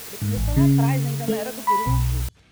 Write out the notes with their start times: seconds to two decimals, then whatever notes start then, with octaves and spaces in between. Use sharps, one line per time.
0.22 G#2
0.36 A1
0.56 C#3
1.28 A3
1.67 B5
1.86 B1